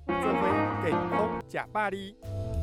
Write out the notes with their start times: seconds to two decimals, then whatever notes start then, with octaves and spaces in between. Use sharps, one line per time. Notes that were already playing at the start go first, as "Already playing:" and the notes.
0.09 F3 C#4
0.23 C4
0.30 A#3 C#4
0.41 D4
0.50 G#2 D#4
0.70 G#2
0.92 F3 D4
1.12 A#3 C#4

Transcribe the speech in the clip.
做伙健康食百里。